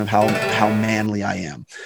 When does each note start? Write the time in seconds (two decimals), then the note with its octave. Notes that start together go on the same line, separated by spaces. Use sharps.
0.21 G3
0.28 E3
0.35 A3
0.42 G3
0.49 A2